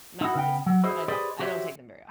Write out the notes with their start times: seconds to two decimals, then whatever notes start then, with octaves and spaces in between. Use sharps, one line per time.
0.21 D#4 E4 F#4
0.35 C#3 B3 F#5 G5
0.66 F#3
0.83 E4 F#4 G#4 C5 D#5
1.08 G4 G#4 B4 C5 D5 D#5
1.40 F#4 G4 C5 C#5 E5